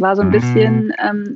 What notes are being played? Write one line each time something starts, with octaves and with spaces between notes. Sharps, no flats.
F#2
A#2
B2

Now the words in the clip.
war so ein bisschen, ähm,